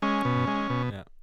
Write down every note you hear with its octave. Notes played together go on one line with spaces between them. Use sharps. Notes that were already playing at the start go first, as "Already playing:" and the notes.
G#3 C#4
B2
G#3
B2